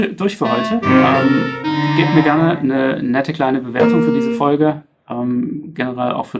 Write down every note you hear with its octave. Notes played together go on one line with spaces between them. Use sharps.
A3
F#2 C3 D#3 G4
A4 A#4
D3 D#4
A#3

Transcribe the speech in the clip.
durch für heute. Ähm, gebt mir gerne eine nette kleine Bewertung für diese Folge, ähm, generell auch für